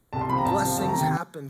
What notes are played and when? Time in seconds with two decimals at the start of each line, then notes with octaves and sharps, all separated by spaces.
0.13 C2 A5
0.21 C6
0.29 C3 F3 B5
0.38 A#5
0.45 C2 A5
0.62 C3 F3
0.78 D2 A5
0.89 A#5
0.94 C3 D#3